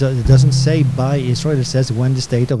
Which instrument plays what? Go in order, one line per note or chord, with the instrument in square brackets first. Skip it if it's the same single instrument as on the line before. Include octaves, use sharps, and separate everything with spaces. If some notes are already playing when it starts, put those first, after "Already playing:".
[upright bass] C3 E3